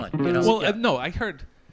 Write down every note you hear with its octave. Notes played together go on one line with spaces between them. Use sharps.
D#3
C#3
F3